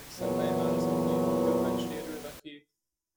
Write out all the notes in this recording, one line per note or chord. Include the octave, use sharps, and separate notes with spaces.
E2 A#2 E3 F#3 B3